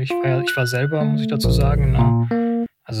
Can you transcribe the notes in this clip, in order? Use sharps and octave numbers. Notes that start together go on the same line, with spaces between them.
F4
F#6
A3
A#1
A#2
A#3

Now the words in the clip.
ich war ja, ich war selber, muss ich dazu sagen, na, also